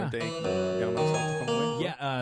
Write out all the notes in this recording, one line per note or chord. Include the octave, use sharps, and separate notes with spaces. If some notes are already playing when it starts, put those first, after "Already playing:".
E3
F#2
D#3
G#5
A#3